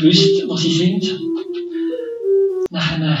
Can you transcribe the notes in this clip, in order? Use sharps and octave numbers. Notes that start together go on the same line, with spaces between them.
G4
F#4
E4
F4
F#4
E4
F#4
F4
E4
B4
A#4
G4
F#4